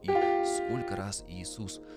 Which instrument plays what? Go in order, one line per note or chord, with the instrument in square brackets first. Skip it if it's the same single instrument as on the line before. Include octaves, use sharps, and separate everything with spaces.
[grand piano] G4
F4
G4